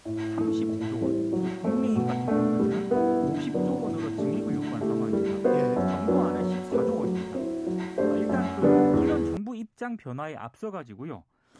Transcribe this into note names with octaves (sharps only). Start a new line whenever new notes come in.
A2
E3 A3
A2
E3 G3 C4
F#3
A3 C4
B2
A3 D4
G3
B3 E4
D3
F#3 B3 D4
A2
E3 A3 D4 G4
D3
A3 E4 G4
G3
B3 F#4 C5
F#2
F#3 B3 D4
F#3
A3 C4 G4 B4
F#3
C4 E4
F#3
A3 D4 G4 C5
F#2
D3 G3 B3 D4
E2